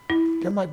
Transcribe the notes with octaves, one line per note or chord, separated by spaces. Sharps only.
E4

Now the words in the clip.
there might